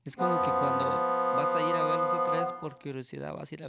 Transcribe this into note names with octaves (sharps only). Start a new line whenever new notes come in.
F3 B3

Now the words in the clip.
Es como Sí. que cuando vas a ir a verlos otra vez por curiosidad, vas a ir a